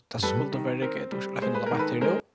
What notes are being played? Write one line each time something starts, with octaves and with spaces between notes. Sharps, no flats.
G3 A4 B4
D#3
C4 A#4
G3
G#3 C5
B4
D#3 A#4
A4 B4
G#3 A#4 C5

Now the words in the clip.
Det skulle det vara riktigt du skulle finner det bara till nu.